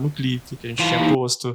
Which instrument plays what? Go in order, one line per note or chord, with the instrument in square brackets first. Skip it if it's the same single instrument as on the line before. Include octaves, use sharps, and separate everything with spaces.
[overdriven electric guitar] E3 F4
[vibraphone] A#3 D#4 G4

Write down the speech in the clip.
no clipe que a gente tinha posto.